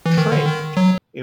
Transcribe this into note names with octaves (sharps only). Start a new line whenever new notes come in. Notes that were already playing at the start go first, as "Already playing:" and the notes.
E3
D#3
D3
D#3
F#3